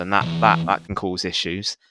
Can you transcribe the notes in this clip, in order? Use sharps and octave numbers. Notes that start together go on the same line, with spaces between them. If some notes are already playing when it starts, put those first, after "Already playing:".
B1 E2